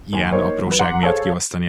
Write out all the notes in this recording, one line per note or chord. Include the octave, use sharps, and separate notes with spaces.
D#2 G#5
A#3 D#4 C5 C#5
F#3 B4
F#5 A#5 C6 D6
G#4 A4 C5 C#5 F5 A5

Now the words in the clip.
ilyen apróság miatt kiosztani